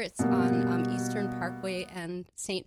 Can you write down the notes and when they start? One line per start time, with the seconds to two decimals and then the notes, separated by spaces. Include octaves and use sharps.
0.19 B2 G3 A#3